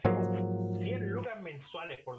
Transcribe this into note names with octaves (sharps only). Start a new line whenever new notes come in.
G#2 F3 F#3 A#3